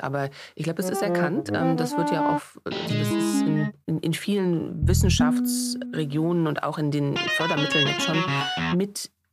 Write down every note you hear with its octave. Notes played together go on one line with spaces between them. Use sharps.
F#3
G4
F3
C#3
G#2
C4
B3
D4
D4
A3 G4
A#2 G#3
E4
C#4
A#6
E1
B3
F4
D#5
B4
C#4
C#5
F4
C#4
F#3
C#3
F#5
E2